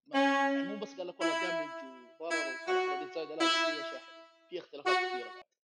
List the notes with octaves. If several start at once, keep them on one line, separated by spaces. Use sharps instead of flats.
C#4
E4
E4
F#4
E4
F#4